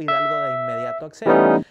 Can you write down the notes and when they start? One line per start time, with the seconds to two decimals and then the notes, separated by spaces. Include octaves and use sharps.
0.08 E5
1.26 E3 G3 A3 B3 C#4 D#4